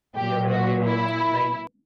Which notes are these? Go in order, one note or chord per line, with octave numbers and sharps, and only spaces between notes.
A#2 F#3 G4
F#4
E4